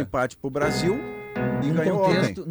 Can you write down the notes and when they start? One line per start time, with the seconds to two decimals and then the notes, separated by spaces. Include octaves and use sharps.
0.62 C2 B2 G#3 B3 G#4
1.35 C2 B2 G#3 B3
2.09 C3 G#3 G#4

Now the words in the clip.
empate pro Brasil e num ganhou contexto, ontem.